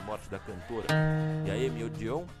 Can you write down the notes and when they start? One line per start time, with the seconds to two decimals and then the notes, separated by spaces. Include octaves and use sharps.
0.89 D#3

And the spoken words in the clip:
morte da cantora. E a Amy Odeon